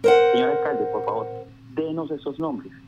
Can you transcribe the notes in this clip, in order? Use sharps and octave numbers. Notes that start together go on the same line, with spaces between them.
A#4 C5 F#5